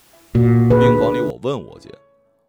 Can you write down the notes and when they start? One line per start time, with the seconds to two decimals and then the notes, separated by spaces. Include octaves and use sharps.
0.35 A#2 F#4
0.70 D3 G#4 B4